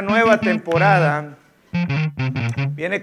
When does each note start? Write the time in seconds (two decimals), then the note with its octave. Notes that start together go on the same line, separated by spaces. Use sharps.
0.09 A3
0.26 A#3
0.42 A3
0.75 D#3
1.74 F3
1.89 C#3
1.96 D#3
2.18 C3
2.36 C3
2.40 A#2
2.57 C#3